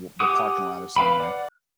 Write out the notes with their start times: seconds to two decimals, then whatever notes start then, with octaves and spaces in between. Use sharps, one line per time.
0.20 G4 F#5 G#5 D6 D#6
0.96 B4 F5 G5 B5
1.20 D5 F#5